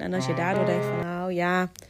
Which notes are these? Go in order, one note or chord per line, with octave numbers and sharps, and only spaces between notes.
C3
C3 G#3